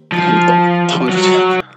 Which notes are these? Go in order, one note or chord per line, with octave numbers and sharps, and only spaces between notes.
F3
F#3